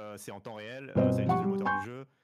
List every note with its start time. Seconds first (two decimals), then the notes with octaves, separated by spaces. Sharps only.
0.95 G1 B2 C4 C5 D#5
1.27 F3 G3 F#5 C#6
1.42 G3
1.65 G#5 C6 C#6 G6